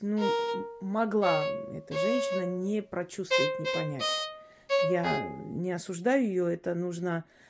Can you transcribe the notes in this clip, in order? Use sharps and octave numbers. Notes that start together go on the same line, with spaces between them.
A#4
C#5
C#5
C5
C5
D#5
C#5
G#4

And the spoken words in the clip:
Ну, могла эта женщина не прочувствовать, не понять. Я не осуждаю ее, это нужно